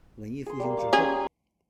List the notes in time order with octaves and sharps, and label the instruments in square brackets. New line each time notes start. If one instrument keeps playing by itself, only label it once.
[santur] G#4 C6
G3 A#3
D5 F5 D6
[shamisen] C#4 G#4 [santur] G4 C#5 C6